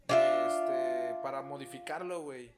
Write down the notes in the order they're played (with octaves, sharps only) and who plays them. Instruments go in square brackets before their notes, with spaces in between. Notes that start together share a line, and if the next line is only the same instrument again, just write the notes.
[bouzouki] D4 F4 E5